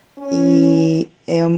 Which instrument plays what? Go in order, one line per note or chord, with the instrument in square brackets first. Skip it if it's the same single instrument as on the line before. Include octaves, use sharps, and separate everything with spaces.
[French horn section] C#4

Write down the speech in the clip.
e é